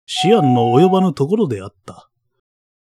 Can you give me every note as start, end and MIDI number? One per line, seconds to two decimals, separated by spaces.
0.17 1.05 78